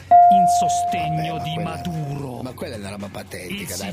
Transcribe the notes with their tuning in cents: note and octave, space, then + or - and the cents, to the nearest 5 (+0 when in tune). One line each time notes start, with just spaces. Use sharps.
F5 +10